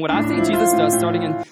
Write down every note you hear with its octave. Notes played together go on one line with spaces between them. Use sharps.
A2 D4
D4
F3
E4
F3 F4
A2
A2
E3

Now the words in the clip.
what I think Jesus does, starting in,